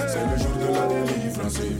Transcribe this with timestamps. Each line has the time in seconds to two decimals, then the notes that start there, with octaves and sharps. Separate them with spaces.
0.05 E5
0.51 F4 G4 F5
0.64 A#4 F#5
0.76 F4 G4 D5 G#5 C6
0.93 E5